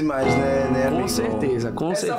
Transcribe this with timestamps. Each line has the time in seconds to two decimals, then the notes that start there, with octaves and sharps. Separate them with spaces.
0.22 E2 G#2 C#3 B3 G#4 F5